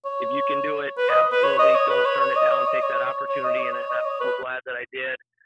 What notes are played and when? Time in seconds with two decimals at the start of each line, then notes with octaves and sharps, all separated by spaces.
0.05 C#5
0.98 B4
1.10 D#5
1.32 B4
1.44 C#5
1.59 D#5
1.75 C#5
1.90 B4
2.06 C#5
2.21 C#5
2.36 D#5
2.52 C#5
2.67 D#5
2.83 C#5
2.94 C#5
3.06 C#5
3.29 C#5
3.44 D#5
3.59 C#5
3.74 C#5
3.90 D#5
4.05 C#5
4.21 B4